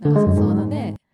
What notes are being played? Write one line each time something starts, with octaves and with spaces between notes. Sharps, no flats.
D3
G#3
F#2
G#2